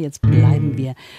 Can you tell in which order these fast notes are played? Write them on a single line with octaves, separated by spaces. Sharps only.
A2 D3 D#3